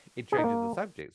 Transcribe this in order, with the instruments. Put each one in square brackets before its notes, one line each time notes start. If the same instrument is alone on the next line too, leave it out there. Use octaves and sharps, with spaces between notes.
[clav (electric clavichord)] G#4
D#4
A#3